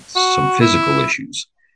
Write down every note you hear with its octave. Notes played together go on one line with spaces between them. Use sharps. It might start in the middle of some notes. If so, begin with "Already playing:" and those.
F#4
E4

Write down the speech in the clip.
some physical issues.